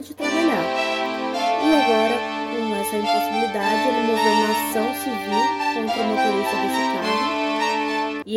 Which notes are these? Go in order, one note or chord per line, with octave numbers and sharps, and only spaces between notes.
A3 C4 E4 G4 D5
E5
A3 D4 A4 F5
G5
D4 A4
F5
G5
A3 D4 A4 A5
A#5
D4 G4
A#5
A5
C4 E4 G4 F5
G5
A5
A#5
A3 D4 A4 C6
A#5
A5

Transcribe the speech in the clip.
de trabalhar. E agora, com essa impossibilidade, ele moveu uma ação civil contra o motorista desse carro e